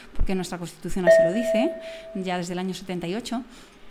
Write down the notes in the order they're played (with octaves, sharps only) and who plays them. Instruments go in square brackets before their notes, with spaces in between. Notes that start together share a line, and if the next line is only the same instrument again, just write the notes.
[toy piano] E5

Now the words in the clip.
porque nuestra Constitución así lo dice, ya desde el año 78.